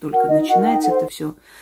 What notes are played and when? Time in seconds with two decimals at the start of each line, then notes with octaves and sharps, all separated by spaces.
0.11 F#4 A#4 F#5
0.28 D#4 D#5
0.47 F#4 A#4 F#5
0.65 D#4 G5
0.83 A4 C5 F#5